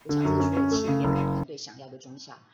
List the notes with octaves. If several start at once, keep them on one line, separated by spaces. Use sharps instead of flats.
D3
F#2
C#4
C#4
A3
C#3
F#1